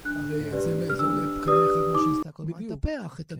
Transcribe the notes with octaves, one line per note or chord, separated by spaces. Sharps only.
D4 F#6
G4 B4 D5
F6
D4 E6
G4 B4 D5 D#6
D#4 D6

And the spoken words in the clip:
הרי זה, זה עולה בקנה אחד מה שניסתה קודם לטפח, את כן.